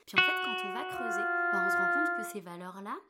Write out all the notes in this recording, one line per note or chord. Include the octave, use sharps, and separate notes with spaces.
F#4
F4